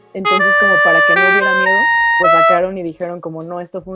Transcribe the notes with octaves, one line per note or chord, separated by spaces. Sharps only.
G#4
D5
G4
C5
A#5
E5